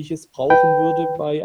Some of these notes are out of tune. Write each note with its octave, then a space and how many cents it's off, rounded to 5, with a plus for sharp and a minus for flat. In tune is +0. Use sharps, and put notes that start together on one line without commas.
B4 +5 G5 -5